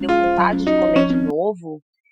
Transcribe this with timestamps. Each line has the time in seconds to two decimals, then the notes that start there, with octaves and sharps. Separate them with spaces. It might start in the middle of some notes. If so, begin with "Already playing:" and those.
Already playing: G#3 C#4
0.09 F4 G#4
0.23 C5
0.38 F#3
0.53 C#4
0.67 D#4 F#4
0.82 C#5
0.96 F3 C#4
1.10 C4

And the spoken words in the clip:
deu vontade de comer de novo,